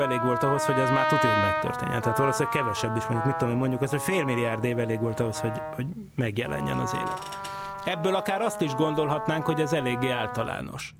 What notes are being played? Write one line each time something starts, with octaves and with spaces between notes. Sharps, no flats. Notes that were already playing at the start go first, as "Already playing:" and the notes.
Already playing: E4
D#4
B3
A3
A#3
A3
E3
D#3
C#3
D#3
D#3
F#3
G3
G#3
A3
B3
B3